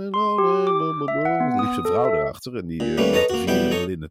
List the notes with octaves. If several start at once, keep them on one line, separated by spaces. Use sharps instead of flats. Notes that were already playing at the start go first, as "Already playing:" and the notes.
C6
G4
D6
E5
F#5
B3
D#6
A4
E5
A#2
G3 A3 A#3 C#4 B4
A4 B4 C#5 D#5 A5 A#5
A#3 F#4
B1 G3 B3 E4 G5 B5
D#4 A4 C#5 D#5 C#6